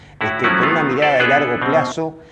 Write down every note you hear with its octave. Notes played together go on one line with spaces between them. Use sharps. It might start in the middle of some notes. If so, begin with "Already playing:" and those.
A2 E4 F#4
F3 F#3 A3 C#4 E4 F#4
D#3 A3 B3 F4
G4 A4 C5 D5
B3 D4 E4 G#4 A4 B4
B2 C4